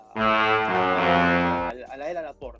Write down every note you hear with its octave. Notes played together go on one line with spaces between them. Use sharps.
A2
F#2
F2